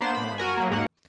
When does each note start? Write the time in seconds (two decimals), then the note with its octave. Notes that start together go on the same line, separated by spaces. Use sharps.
0.01 A#3 B3 D4 C5 E7
0.15 B5
0.38 F#4 A#4 G#5
0.57 F#3 A#3
0.70 G#2 A#3 F#5